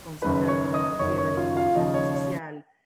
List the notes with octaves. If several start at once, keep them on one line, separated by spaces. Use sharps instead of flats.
F#1 F#2 D#3 B4 B5
C#5 C#6
D#5 D#6
F#1 F#2 D#3 C#5 C#6
C#5 C#6
F4 F5
F4 F5
D#2 C#3 F3 D#4 D#5
C#5
C#5